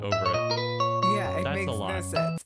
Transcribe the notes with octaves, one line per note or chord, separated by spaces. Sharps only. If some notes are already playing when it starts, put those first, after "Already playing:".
Already playing: G#2
E5
C#5
A#2 D#5
A#4
B4
C#5
C#5
F#2
E3 E5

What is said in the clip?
over it. Yeah, it That's a makes no sense.